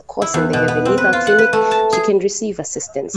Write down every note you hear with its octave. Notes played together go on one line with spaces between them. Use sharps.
E4
E2
B2
B3
C4
B4
F4
F#5
B4
A3
A5
G#4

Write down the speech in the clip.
course and they have a legal clinic, she can receive assistance.